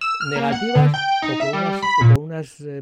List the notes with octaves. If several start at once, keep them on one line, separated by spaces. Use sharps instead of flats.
E6
F6
A#3
F#5
D3
G5
D#4
E5
G3
B5
A#2